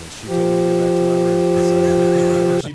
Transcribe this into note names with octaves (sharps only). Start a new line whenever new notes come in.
F3 G4